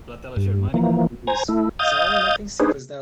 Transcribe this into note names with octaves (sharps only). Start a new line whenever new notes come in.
G2
E3 F3 A#3
C5 G#5 A#5
A3 E4
D#5 F5 D#6 G6 A6
D4 D#4 G#4 B4 C5